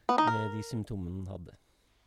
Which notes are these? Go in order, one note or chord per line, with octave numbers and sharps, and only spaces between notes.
B3
D#4
A#4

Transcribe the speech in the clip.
med de symptomene han hadde.